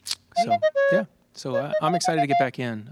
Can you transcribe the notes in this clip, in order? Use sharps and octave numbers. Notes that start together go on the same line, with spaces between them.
F5
F5
D#5
C#5
C#5
D#5
F#5
F5
F#5
F5
F5